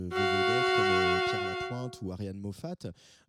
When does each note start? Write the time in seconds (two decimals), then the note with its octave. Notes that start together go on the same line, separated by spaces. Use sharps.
0.13 F#4 F5